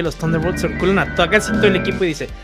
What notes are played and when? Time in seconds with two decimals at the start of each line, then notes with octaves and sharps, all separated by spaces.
0.23 D2 D3 G3 A#3 F#6
0.34 G6
0.44 A#6
0.54 D7
0.65 C#7
0.76 B6
0.86 A#6
0.96 G6
1.07 F#6
1.17 F#6
1.28 E6
1.38 F#6
1.48 B1 B2 G3 A#3 G6
1.64 C#7
1.79 D7